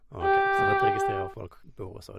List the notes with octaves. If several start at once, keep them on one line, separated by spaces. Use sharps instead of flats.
G4